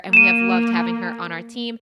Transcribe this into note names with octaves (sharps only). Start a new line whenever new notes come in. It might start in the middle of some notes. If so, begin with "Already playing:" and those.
A#3 D#7 E7